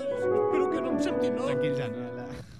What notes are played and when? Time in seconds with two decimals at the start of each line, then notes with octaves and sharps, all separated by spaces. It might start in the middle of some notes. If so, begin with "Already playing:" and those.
Already playing: C#5
0.11 B4
0.22 F#4
0.31 G#4
0.51 F#4
0.70 E4
0.90 D4
1.09 B3
1.48 B4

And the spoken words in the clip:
Es- Espero que no em sentin, no? Tranquil, Jan, eh, la-